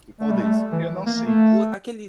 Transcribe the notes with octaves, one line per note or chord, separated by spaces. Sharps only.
A3
G3
A3
E3
A#3
A3